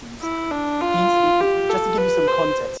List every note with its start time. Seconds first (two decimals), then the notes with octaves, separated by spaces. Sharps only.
0.22 E4
0.51 D4
0.81 F4
1.40 G4
1.70 A4
1.98 B4
2.28 C5